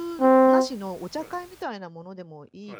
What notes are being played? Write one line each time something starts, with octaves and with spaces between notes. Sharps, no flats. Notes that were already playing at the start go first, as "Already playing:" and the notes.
C4